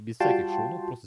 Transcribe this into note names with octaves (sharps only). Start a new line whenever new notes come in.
G3 F4 F#4 G5 A5 C6